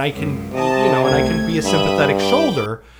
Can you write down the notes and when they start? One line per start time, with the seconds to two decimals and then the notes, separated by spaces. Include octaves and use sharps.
0.10 C#2 F#2
0.53 C3 D#5 A5
1.04 C2 A3 G#6
1.64 G2 E5 B5 D#6
2.18 G5 B5 D6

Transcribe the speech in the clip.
i can you know and i can be a sympathetic shoulder